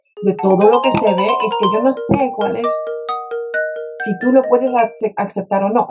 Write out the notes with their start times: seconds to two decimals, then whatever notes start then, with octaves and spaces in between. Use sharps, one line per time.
0.17 G#4
0.39 F#5 A5
0.50 G5
0.61 C5 G#5
0.73 C6
0.84 D#5 A#5
0.95 A5
1.07 C5 A#5
1.18 B5
1.28 F#5 C6
1.40 B5
1.51 A#4 A#5
1.63 C6
1.74 D5
1.97 A#4
2.20 G5
2.41 A#4
2.64 D#5 D6
2.87 A#4
3.09 F#5 D#6
3.31 A#4
3.54 D#5 F#6
3.76 A#4
4.00 F#5 G6
4.21 A#4 A6
4.44 D#5
4.67 A#4
4.79 D7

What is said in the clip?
de todo lo que se ve, es que yo no sé cuál es, si tú lo puedes aceptar o no.